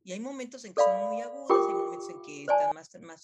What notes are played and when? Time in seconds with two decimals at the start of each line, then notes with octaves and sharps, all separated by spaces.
0.77 A4 D5 F5 B5
1.50 F4 G4 A#4 G5 D6
2.48 C5 D5 G#5 A5